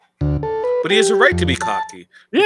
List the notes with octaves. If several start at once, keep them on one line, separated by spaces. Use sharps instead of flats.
D2
A4
B4
G4
F2
A5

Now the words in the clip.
But he has a right to be cocky Yeah.